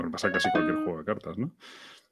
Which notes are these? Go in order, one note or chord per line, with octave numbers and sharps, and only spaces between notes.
C#5
C#5
F#5
D#4